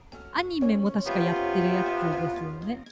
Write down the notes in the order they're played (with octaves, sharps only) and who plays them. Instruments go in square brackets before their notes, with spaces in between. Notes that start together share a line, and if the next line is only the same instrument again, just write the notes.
[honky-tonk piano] C#4
[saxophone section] C3 B3 [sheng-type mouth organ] F4